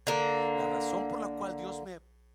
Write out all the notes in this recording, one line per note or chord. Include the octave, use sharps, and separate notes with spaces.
D3 A#3